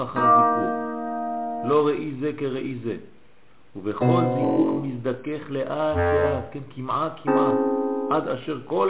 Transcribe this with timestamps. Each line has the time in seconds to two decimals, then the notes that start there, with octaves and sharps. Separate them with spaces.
0.16 A#3 D#4
4.01 B2 F#4 C5
4.40 F#1
5.95 F2
7.27 C4 C#4 E4 G#4 C5 A5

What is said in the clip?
אחר זיכוך, לא ראי זה כראי זה, ובכל זיכוך מזדכך לאט לאט, כן, כמעה כמעה, עד אשר כל